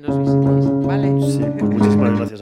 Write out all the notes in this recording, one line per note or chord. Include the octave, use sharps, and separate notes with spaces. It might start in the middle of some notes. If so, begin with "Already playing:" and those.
C#3
C#3
C#3
C#3
C#3
C#3
D4
D4
G#2
G#2
D4